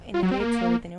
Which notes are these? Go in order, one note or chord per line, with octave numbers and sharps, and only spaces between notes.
F4
F#3
C4
A#3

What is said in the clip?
en el hecho de tener